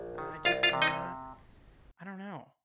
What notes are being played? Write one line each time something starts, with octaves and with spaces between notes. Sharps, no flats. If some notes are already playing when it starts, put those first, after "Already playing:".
Already playing: A#1
D#3
C2 F4 F5
F4 F5
C3
D#4 D#5